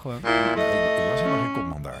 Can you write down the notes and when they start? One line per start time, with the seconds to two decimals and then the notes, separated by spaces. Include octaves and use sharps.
0.25 A#2 E4 C6
0.56 A3 D#5
1.24 C#4